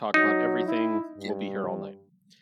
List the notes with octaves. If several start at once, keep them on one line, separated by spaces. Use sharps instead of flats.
F#3 D#4
E4
G2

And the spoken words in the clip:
talk about everything. We'll be here all night.